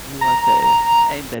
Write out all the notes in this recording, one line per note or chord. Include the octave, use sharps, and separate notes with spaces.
A#5